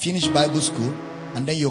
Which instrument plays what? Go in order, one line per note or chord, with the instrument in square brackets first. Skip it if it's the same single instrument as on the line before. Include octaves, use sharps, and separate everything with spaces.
[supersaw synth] C#3 E3 [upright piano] D#4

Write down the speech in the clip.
finished Bible school and then you